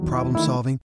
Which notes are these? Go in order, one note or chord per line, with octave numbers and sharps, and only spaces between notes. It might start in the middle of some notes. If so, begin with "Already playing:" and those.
Already playing: E2 D#3 F#3
E4
D#3 A3 E4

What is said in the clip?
problem solving,